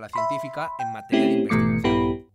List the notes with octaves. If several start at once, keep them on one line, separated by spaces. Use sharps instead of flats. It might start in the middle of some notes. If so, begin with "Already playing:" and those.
E5 B5 C6
G5
A3 C4 C#4 E4 G4
G#1 B2 E3 A3 D6 C#7
A#1 G2 B3 E4 G4 B5